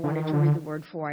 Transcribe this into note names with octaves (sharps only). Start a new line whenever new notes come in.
D3
D#3
D3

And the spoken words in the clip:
wanted to read the word before